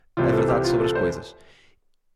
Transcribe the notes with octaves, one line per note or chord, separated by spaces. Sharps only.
C2 C3 E3 F4
A4
G4
F4
A4
C5